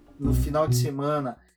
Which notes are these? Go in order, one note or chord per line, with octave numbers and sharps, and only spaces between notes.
B1 B2 C4
B2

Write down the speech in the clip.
no final de semana